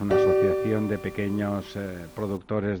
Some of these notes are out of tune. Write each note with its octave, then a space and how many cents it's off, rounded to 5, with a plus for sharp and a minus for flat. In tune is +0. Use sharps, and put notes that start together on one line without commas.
G4 -40 D5 +10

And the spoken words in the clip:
una asociación de pequeños eh, productores